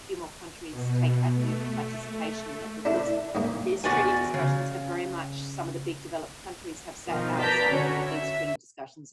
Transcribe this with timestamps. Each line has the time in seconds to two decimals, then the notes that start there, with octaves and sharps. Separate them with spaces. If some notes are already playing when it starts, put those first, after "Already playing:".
0.70 B2
1.35 A3
2.85 D4 E4 A4
3.35 G#2 A#3
3.84 E2 F#4 D5 G#5
4.34 C#3
7.08 B2 D#3 F3 D#4 F4
7.38 B4 D5 A5 A#5 G6 B6
7.70 D3 C#4 F#4 C#5
8.02 E5